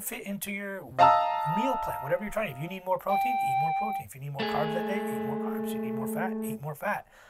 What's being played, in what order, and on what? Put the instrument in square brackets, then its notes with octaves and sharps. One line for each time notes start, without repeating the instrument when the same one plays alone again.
[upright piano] D#5 F5 A5 A#5 D#6 E6
[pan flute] G5
[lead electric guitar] A3 G#4